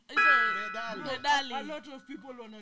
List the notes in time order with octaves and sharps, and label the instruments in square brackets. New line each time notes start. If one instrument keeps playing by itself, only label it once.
[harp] E6 F#6 G#6 B6 D#7